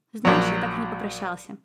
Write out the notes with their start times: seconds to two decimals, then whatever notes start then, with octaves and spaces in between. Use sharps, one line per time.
0.25 A#1 F#3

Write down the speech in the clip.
Знаешь, я так и не попрощался.